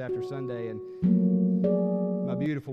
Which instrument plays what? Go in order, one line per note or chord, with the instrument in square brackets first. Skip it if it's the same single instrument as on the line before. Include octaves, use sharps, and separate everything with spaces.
[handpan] F#4
F3 F#3 A3 A#3
G#4 D5